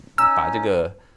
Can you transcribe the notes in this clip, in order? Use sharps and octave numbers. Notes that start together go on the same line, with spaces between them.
C#4 D#4 E6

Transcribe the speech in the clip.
把这个